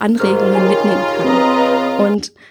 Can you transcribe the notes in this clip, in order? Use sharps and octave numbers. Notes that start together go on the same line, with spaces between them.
G#2 D#3 F4 F6
C#3 G4 G#5
C4 B4 D#5 A#5